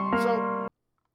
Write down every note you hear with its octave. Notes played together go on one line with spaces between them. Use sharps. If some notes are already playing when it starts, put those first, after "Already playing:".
Already playing: G3 C6 C#6
A#3 F6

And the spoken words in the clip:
So